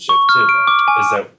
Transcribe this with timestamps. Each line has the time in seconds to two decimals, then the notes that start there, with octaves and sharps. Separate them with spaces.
0.09 C#6
0.29 F6
0.49 D7
0.67 D6
0.88 G#5